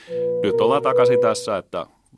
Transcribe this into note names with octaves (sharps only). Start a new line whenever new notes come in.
A#2 F3 B4
B2 A#4
B2 B4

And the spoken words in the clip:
nyt ollaan takaisin tässä, että